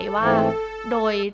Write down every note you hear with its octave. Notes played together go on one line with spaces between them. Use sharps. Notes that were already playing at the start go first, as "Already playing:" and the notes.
Already playing: A4
G#2 E3 A3 C4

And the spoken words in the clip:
ว่าโดย